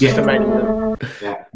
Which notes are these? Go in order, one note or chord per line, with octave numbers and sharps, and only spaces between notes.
A2 C3 G#3 A3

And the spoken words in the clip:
just Yeah. amazing. yeah,